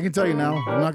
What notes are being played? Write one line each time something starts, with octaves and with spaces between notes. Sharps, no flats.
A2 G#3 A#3 D#4
C3
B5 C#6
E3 G3 C#4 D4 G4 A#4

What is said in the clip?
can tell you now, I'm not